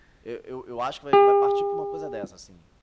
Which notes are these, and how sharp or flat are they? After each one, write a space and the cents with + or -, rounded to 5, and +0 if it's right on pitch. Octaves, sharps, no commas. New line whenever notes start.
G4 +40